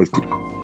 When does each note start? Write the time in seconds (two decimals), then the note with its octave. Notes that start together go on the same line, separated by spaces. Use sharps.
0.13 G#1 G2 F3 A#3 C6
0.32 C6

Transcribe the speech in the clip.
al tiro.